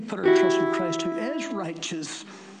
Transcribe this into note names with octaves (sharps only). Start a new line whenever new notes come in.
E4 F#4 G4